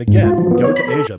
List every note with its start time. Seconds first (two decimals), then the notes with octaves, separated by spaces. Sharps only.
0.08 G#2
0.23 F4
0.38 F3
0.51 B3
0.64 C#5
0.76 B5
0.88 A4